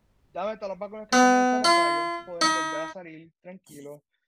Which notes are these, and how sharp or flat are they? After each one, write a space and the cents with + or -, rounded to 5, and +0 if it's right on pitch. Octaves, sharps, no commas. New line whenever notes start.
B3 +30
F4 -35
D#4 +40